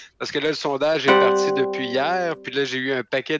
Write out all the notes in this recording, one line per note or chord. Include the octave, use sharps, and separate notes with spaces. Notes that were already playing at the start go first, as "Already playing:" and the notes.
G3 C4 F#5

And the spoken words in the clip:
parce que là, le sondage est parti depuis hier, puis là, j'ai eu un paquet